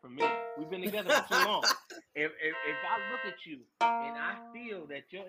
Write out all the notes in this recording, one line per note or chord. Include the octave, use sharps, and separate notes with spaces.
A#4 E5 F5
C5 E5 A#5
A#3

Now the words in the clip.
from me, we've been together for too long. if, if if I look at you and I feel that your